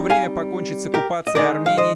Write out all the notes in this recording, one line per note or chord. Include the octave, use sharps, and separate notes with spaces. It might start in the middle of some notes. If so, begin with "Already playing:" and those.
Already playing: G3 C4 D#4
F5 G#5
G4 A#4
D#5
D#3 G#3 D#4 A#4 D5
F5
C5 D#5